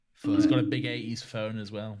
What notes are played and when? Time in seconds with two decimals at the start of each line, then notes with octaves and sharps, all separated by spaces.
0.24 D4
0.34 D#4
0.44 C#4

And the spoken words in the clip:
For He's got a big 80s phone as well.